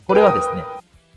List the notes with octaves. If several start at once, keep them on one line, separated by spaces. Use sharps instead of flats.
B4
G5
A#4
D#6